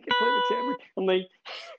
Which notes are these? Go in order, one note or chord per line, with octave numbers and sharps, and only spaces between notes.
B4